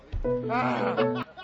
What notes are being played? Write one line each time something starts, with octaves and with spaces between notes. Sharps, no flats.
B2 B4
B2 A4
B2
A3 B4
B2 A4 C#5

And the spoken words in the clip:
Ah,